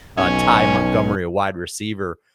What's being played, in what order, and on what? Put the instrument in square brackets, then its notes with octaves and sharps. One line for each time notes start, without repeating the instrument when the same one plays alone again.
[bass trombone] B1 [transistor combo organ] C#4 G#5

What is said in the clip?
uh, Ty Montgomery, a wide receiver,